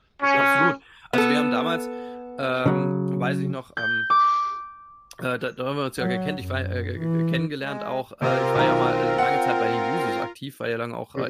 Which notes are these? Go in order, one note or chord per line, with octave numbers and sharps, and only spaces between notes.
C#4
B3 A4
C#3 F#3
G6
D6
F#3
F#2
E3
G#3
C3 C4 F4 A#4
B1 D#3 A#5
F#5